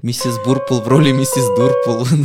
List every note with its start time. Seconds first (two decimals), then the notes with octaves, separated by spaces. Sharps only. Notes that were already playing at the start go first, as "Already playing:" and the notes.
0.21 C5 C6
0.49 C#5 C#6
0.90 C5 C6
1.32 B4 B5
1.60 C#5 C#6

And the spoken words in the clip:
Миссис Бурпул в роли миссис Дурпул.